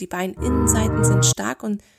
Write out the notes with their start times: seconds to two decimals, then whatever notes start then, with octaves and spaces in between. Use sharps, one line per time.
0.38 D#2 G#2
0.90 B2 D#3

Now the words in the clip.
Die Beininnenseiten sind stark und